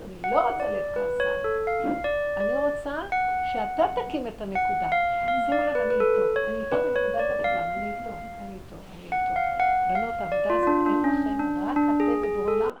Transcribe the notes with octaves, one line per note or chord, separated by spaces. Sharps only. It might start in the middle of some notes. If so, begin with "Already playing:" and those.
F#5
D5
B4
C#5
A4
F5
D5
D5
F#5
F#5
F5
F5
D5
B4
B4
A4
C#5
B4
C#5
D5
F5
F#5
F5
F#5
F5
D5
F4
F4
D4
D4
C#4
D4
D4
G#4
G#4
A4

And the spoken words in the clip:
אני לא רוצה לב כעסן. אני רוצה שאתה תקים את הנקודה. שימו לב, אני איתו. אני איתו בנקודת הפגם, אני איתו, אני איתו, אני איתו. בנות, העבודה הזאת אין לכם, רק אתם ובורא עולם.